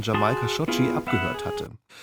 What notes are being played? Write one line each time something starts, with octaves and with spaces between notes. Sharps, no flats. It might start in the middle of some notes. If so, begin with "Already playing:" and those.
F#4 G#4 A5 C6 D#6
B3 E4 F4 G#4
B3 E5 F#5
G#4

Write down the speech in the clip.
Jamal Khashoggi abgehört hatte.